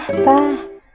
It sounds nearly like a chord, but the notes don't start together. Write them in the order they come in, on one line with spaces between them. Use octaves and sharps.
C#5 E4 G4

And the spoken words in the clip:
به.